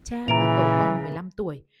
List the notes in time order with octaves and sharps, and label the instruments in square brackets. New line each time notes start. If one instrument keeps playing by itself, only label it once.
[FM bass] A#2 [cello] C#3 [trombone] E3 [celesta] A#5 D7 F7